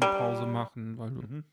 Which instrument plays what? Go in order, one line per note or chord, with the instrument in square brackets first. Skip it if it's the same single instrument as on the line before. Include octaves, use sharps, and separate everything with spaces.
[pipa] G3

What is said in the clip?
eine Pause machen, weil du Mhm.